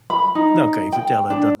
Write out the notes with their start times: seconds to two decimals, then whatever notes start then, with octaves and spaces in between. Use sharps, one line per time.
0.10 B5
0.35 D#4
0.92 G5
1.30 D4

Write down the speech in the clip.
Nou kan je vertellen, dat